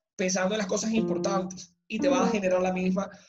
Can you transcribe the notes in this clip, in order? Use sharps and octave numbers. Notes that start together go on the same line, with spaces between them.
F3
D4
C4
A#3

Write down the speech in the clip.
pensando en las cosas importantes y te va a generar la misma